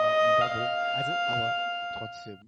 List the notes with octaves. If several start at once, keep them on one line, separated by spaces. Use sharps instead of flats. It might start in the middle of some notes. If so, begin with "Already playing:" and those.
Already playing: D#5
F5